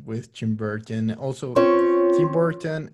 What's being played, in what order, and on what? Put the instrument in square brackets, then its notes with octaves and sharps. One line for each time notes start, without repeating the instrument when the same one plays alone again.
[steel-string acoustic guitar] C4 C#4 C#5 [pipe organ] F4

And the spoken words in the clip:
with Tim Burton. Also, Tim Burton